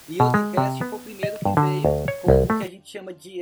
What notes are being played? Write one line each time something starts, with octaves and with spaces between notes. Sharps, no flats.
B2
G#3
C3
B3
D#5
G2
D3
D2
C#5
C2
A3